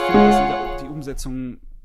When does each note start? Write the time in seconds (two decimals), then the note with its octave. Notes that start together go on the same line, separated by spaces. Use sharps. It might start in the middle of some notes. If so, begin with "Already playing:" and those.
Already playing: F4 G#4 C#5 F#5
0.14 G#3